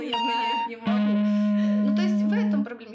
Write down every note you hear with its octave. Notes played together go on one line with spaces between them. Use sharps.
A#5
G#3